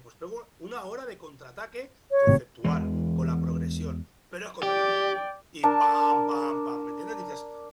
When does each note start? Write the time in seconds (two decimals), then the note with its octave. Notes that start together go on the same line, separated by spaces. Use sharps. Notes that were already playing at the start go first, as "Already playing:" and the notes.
2.11 C#5
2.27 G#1 A2 C3
2.64 E2 E3 G#3
4.63 G4 D5 G5
5.63 D4 A#4 A5